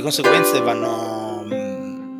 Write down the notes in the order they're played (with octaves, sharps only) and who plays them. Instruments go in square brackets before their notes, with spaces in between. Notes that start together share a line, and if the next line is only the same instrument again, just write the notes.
[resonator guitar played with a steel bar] F4 G4 B4 D5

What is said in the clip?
conseguenze vanno